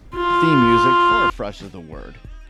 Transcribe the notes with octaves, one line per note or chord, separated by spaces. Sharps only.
F4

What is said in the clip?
theme music for Fresh of the Word.